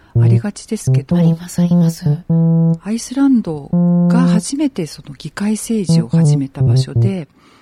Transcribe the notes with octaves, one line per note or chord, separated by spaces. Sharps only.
A#2
C3
F3
E3
F3
F3
E3
D3
E3
F3
E3
E3
D3
C3
A#2
C3
A#2